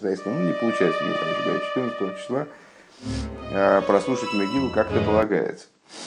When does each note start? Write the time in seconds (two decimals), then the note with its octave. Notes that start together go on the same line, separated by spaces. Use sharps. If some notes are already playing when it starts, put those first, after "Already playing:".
0.22 D5 D#5
3.02 C#2 A2 C3
3.39 D#5
3.78 B4 C#5
4.20 B5 E6
4.57 F2
4.88 F2 G#2 D3 E3 G#3 C#4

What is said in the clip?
ну не получается у него, короче говоря, 14 числа э, прослушать Мегилу как-то полагается.